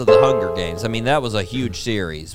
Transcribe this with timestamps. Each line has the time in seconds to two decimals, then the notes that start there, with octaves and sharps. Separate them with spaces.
0.07 G#4 A4 C5 C#5 E5